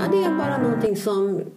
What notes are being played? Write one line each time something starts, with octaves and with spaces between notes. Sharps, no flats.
G3
C4
C3
D#3